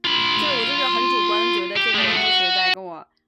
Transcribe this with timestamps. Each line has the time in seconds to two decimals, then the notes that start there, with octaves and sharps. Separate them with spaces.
0.05 F4 B5
1.76 G4
1.94 G#3 A3
2.16 F#4